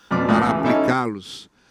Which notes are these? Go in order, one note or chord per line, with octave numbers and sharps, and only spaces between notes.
F2 B2 F3 D5 D6
C#2 A2 D#6
C#3 E3
C#4 D#4 E4 A4